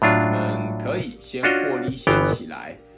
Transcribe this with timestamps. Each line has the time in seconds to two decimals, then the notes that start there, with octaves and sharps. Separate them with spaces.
0.02 A2 F#3 D4 F4
1.43 C#4 D4 F4 F#4 C#5 D#5
2.07 G1 E3 B3 G5 A#5